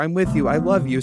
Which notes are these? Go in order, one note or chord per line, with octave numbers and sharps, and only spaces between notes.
G#1 C3 G3 A3
B3
F3
C3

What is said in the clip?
I'm with you. I love you.